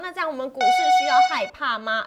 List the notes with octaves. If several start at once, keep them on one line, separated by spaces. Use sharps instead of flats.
F#5